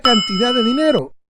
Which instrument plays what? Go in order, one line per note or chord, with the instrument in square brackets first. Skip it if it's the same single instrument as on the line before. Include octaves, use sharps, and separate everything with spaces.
[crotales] E6